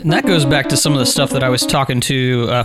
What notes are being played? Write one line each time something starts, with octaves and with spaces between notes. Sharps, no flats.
D#4 F4
C4 D4
E4
C#4 D#4
D4 E4
C#4 D#4
B3 C#4
B3 C#4
B3 C#4
C4 D4
C#4 D#4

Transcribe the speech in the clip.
And that goes back to some of the stuff that I was talking to a